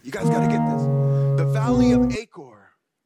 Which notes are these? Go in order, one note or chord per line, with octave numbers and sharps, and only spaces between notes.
D#3 A#3
C#3
A#1 C3 B3